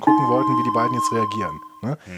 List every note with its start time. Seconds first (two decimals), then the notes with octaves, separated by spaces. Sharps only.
0.07 D#4 C6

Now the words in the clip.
gucken wollten, wie die beiden jetzt reagieren. Ne?